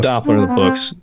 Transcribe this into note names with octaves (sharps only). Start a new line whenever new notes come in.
D4
C4
B3
C4